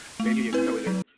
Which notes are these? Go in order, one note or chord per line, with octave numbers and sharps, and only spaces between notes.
A3
C4 E4 B4
F#3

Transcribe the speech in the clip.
Maybe it, it was a